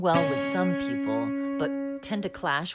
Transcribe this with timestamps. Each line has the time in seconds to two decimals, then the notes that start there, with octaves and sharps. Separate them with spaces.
0.15 C#4 C#5